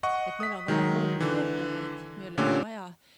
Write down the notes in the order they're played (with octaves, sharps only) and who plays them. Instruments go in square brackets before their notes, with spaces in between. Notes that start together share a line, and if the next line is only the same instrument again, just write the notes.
[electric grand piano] D#5 F#5 C#6
D#6 B6
D#3 F#3 G#3 D#4
D3 E3
A#2 D3 A3 C#4 G4